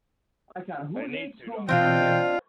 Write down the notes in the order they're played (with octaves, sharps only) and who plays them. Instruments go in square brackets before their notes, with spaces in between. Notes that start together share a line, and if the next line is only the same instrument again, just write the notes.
[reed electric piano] B2 E3 [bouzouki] C4 D4 D#5 [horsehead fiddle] F4 F5 [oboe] G5